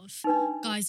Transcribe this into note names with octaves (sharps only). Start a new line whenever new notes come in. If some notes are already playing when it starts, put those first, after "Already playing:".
D4 D#4 B4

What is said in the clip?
of guys